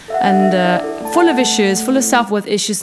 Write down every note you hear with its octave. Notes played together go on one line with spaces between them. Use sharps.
A4 E5
F#5
D4
E5
D4
E4 D5
A4
A3 A5
F#5
A4
A3
A4
A3
E4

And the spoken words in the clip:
and uh, full of issues, full of self worth issues.